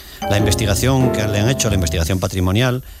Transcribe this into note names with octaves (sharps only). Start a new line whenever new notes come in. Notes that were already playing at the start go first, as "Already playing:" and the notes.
E2 G#3 D5 G5
A#1 F2 G#3 C4 C#4 F4 G#4
C3 G3 G#3 A#3 C#4 F4 A4
D#2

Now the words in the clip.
La investigación que le han hecho, la investigación patrimonial,